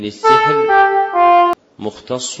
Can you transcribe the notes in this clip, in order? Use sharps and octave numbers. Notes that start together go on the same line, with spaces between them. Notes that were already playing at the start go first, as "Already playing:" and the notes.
A4
G4
F4